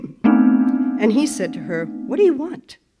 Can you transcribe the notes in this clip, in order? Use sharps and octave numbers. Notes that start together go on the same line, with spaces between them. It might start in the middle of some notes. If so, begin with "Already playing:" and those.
A3 B3 C4 D4 D#4